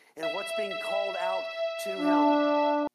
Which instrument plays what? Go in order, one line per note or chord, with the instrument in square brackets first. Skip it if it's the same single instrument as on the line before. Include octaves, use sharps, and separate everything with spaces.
[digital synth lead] E5
E5
[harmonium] D4